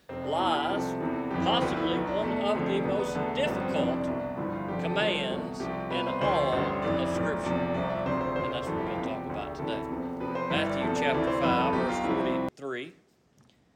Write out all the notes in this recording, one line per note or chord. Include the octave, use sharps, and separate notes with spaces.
F1 F2 C3 C4
D4
E2 B2 E4
G4
C2 C3 F3 A4
E2 C3 E3
G1 F2 E3 G4
C4
D2 D3 F3 B3
E4
B1 B2
D4
E2 B2 A3
F1 F2 D3 F3
E1 E2 B2 B3
B3
E1 E2 D3 A3
A1 G2 F3 B3
C4
G1 F2 C3 E3 D4
C2 B2
G1 G2 D3 F3 E4
F4
F1 F2 D3 F3 G4
A4
G1 G2 F3
C2 B2
C2 C3 F3 G4
C2 B2 B4
C5
D2 D3 F3 C5
A1 G2 D3
F1 F2 E3 D5
B1 A2 F3
F1 E2 C3 F3 D5
C2 C3 F3 D5
E5
E1 D2 C3 F3 C5
C5
E1 D2 C3 C5
C5
G1 F2 C3 E3 A4
G4
F4
E2 C3 F3 G4
E1 D2 D3
D2 C3 E3 A4
E2 C3 F3
E2 C3 F3 B4
C5
G1 G2 E3 E5
D5
E1 E2 C3 F3 A4
A4
D2 C3 E3 D5
C5
G1 F2 E3 B4
A4
B1 B2 G4
F4
C2 C3 F3 E4
C4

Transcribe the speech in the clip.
lies possibly one of the most difficult commands in all of Scripture. And that's what we'll talk about today. Matthew chapter 5, verse 43.